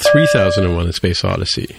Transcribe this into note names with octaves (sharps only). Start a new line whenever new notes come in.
D5